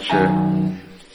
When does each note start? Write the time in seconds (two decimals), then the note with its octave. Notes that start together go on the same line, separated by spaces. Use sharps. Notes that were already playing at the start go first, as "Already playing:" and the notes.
0.10 F#2 D#3 E5 G#5 A#5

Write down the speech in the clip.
ஆட்சே